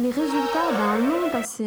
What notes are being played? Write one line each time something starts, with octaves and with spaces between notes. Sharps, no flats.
A#4 C#5 G#5 A#5 E6 G6
C5 D5 F5 F#5 C#6 D6
E5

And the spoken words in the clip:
les résultats d'un long passé